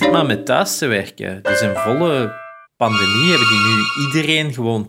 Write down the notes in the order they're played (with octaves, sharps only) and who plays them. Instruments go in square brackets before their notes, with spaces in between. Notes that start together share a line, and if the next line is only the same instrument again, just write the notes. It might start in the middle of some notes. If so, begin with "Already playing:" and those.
[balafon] D4 D#4 G4 C#5 D5 F5
[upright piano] C5 D5 F#6 G6 C7
E5 D6
[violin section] C#6 D#6 F6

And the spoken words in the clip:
het maar met thuis te werken. Dus in volle pandemie hebben die nu iedereen gewoon